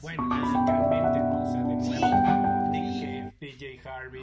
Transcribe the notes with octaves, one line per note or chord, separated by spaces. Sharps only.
B2 C#6
D4 D6
B5
B2 G5
B2 E5
B2 D5
E5
B2 F#5
D4
D4
B2
D4
D4
B3
F#5
G2 G5
G2 F#5
B3 G5